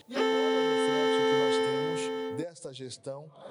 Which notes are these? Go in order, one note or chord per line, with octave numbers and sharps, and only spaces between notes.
C4 A4